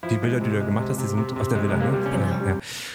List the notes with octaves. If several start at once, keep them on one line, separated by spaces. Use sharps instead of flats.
F3 E4
G#3
C3
G#3
C3
C3
C3
C3
C3 G#3
G#3
C3
A#3
G3
C#4
C3
G3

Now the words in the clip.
Die Bilder, die du gemacht hast, die sind aus der Villa, ne? Genau. Äh, ja.